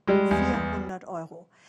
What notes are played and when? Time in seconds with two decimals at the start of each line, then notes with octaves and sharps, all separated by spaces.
0.07 G3 G#3
0.31 E2
0.54 E2